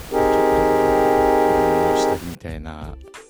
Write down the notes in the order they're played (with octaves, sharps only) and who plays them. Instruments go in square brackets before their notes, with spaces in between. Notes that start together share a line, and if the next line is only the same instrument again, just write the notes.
[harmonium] C4 D#4 G4 G#4 A#4